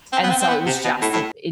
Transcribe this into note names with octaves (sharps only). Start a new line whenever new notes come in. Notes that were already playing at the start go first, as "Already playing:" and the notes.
C4
B3
C4
C4
B3
C3
B2
A2
A2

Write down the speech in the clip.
And so it was just a,